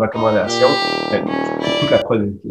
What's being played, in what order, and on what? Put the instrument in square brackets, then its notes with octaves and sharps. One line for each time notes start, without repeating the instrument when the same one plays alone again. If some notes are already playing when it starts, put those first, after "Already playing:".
[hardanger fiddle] D#4
[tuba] A#2 [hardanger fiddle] G4
[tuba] D#1
[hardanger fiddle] C#4
E4 D5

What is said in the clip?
recommandation, euh, toute la,